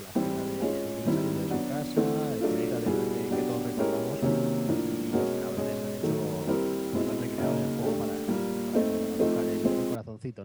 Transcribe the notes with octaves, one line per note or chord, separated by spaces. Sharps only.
E3 G3 C4 E4 G4
G#3 C#4 F4 G#4
D#3 G3 C4 E4
F#3 B3 D4 F#4
E3 A3 C4
F#3 A3 D4 F4
B2 G3 B3 E4 G#4
F#3 B3 D4 G4
G#3 C#4 E4 G4 A#4
C3 D#3 F#3 A#3 C#4
A2 F3 A#3 D4
B2 G#3 C#4 F#4 A#4
B2 G#3 C#4
D#3 F#3 A3
G3 C4 E4 G4 A#4
B2 G#3 C4 E4
C#3 F#3 A#3 D#4
A3 D4 G4
A#2 G3 A#3
A3 C4 D#4
F3 A3 C4 D#4
F3 G#3 C4